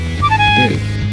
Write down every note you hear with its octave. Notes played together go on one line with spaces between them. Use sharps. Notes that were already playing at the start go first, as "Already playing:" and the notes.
D6
A5
G#5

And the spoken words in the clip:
で、